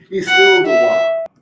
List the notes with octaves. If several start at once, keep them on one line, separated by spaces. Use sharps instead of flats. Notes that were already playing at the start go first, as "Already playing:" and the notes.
F#5
E5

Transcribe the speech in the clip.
He's still the one